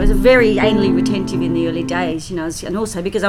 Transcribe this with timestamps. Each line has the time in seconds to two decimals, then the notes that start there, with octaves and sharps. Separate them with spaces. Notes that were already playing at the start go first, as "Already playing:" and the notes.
Already playing: C3 E3
0.14 C3
0.38 C3
0.61 C3 A3
0.85 C3
1.09 C3
1.33 C3